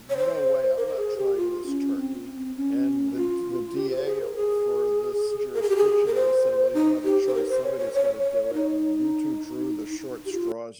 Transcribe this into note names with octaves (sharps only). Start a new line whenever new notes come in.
C#5
C5
A#4
A#4
G#4
G4
F4
C#4
C4
C4
C#4
F4
G4
C5
G#4
A#4
G#4
A#4
G#4
G4
G#4
A#4
C5
D#4
G4
C5
A#4
C5
C#5
C#5
C#5
C#5
D#4
G4
F4